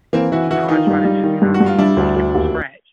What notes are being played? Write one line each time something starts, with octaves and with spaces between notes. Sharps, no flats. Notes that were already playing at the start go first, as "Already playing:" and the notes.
E3 A#3 C4
E3 E4 F#4
E3 E4 F#4
D#3 D#4 F4
G2
G3
D#3
G2
F#4
G2
F4
G3 D4 E4
D2
D2
D#2